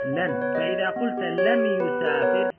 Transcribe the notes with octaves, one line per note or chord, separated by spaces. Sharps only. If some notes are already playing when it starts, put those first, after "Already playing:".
Already playing: C#5
B3
B4
B3
C#5
G4 D#5
G4
B3
G4
G4 C#5
G4
B3 B4
G4 A#4
B4
B3 C#5